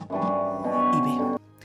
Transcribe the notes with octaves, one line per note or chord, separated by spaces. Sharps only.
F#2 E3 G3 D4
B2 F#3 C#4
D3 G3